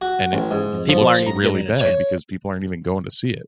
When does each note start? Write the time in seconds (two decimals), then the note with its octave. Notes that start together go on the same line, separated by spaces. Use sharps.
0.01 F#4
0.33 A1
0.51 G#2
0.89 F3
1.27 A#5
1.81 C#5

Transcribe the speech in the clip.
and it People looks really giving it a bad because people aren't even going to see it.